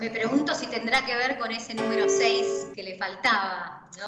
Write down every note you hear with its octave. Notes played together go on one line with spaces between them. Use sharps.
A3 C#4 G4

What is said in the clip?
Me pregunto si tendrá que ver con ese número 6 que le faltaba, ¿no?